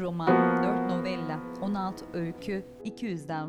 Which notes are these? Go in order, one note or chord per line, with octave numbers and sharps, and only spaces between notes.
F3 A#3 B3 F#4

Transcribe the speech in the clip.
roman, 4 novella, 16 öykü, 200'den